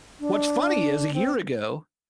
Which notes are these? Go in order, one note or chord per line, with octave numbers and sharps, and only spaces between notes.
D4
C4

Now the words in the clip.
What's funny is a year ago,